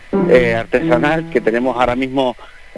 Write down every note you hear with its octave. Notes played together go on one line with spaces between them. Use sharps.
G3
F3
E3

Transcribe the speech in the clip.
eh, artesanal que tenemos ahora mismo